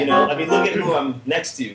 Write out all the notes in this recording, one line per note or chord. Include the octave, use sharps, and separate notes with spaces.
G#3 C4 F#4 C#5
C#3
F#3 C4 F4 A#4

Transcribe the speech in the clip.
you know, I mean, look at who I'm next to.